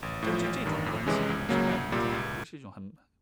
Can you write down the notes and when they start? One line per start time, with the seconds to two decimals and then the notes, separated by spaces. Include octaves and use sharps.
0.02 A1
0.23 A2 F3
0.45 A1
0.66 G2 D#3
0.86 F2
1.07 C3 E3 G#3 C#4
1.29 C#2
1.49 C#3 F#3 A#3
1.71 C2
1.92 A#2 G3
2.12 C#2